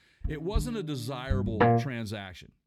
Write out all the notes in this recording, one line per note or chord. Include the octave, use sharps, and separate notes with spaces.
C#3
D3
G2
F#2
A#2